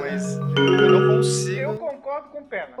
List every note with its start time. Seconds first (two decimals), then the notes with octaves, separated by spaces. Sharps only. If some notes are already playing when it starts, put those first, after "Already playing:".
Already playing: G#4
0.09 F#3
0.24 C#3
0.41 C#3
0.57 C#4 G#4
0.68 F#4
0.73 G#3
0.78 G#4
0.89 C#3 F#4
1.05 C#3